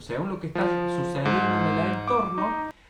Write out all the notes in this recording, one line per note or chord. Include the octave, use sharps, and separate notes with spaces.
F3
G#2
D6
D#4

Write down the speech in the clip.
Según lo que está sucediendo en el entorno,